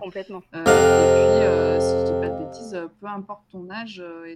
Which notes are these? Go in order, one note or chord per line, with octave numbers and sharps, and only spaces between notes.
F2 C3 D#5 F5 F#5